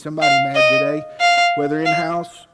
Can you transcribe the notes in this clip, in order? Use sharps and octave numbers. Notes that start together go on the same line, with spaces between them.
F5
D#5
F5
F5